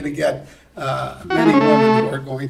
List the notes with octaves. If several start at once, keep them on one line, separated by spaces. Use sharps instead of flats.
F#4
A#3
G#3
C#4
A3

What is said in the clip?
to get uh, many women who are going